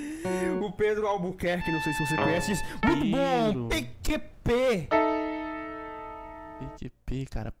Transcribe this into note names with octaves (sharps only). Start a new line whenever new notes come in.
F#3
A5
G#2 C#3
A4 A#4
D#4 A4 E5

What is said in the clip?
o Pedro Albuquerque, não sei se você conhece, diz: Muito Pedro. bom! PQP! PQP, cara.